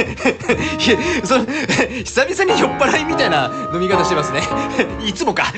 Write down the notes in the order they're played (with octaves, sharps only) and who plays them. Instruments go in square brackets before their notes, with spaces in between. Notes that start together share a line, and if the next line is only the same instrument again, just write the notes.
[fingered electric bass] E1 F2 [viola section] D#4
[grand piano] E2 F7 [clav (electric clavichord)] C#4 F4 G#4
[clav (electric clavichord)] C#3 E4 [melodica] D#5
[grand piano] A1 A5 C6 [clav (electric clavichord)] F#3 G4 F5
[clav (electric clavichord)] A2 C#4 C5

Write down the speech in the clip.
その、久々に酔っ払いみたいな飲み方してますね。いつもか。